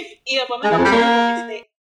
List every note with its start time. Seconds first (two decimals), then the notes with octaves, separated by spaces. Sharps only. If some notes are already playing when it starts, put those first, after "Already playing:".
0.64 G#3
0.71 E3
0.78 F2
0.85 G3
0.92 A#3